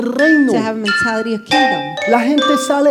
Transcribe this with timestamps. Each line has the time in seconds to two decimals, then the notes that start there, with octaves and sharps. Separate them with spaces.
0.19 A6
0.86 F6 A6 E7 F#7
1.51 C5 G5 G#5 A#6 E7
1.97 D5 C#7
2.38 C5 D6